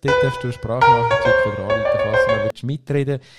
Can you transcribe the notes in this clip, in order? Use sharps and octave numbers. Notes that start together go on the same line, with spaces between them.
B4
A#4
C#5
C5
C#5
D5
C#5
C5
C#5